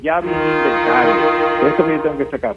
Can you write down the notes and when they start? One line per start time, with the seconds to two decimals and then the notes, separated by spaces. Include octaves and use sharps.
0.25 D#3 F4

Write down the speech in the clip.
ya había en inventario, esto que yo tengo que sacar.